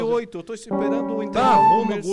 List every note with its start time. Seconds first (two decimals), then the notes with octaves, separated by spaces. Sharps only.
0.71 G3 C#4
1.42 G3 A3 A5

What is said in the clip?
e os- 8, eu tô esperando o Tá, intervalo Roma comercial.